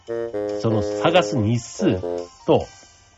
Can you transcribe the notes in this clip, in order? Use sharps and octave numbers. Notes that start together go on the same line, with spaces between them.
A#2
G#2
G#2
F#2
F2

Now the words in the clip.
その探す日数と、